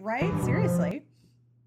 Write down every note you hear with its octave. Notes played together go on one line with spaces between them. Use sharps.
E3
G2
B2
F3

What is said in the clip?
Right? Seriously.